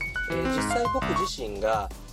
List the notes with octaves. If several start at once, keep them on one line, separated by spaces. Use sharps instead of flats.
C#7
F#6
E3
C4
G#2
F5
C6
C2
C#6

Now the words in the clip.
えー、実際僕自身が